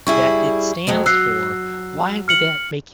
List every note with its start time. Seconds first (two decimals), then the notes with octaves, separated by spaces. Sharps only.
0.07 G3 E4 G#4 C#6
0.87 F2 F#3 G#3
1.06 F#3 E6 F#6 C7
2.28 F6 C#7 F#7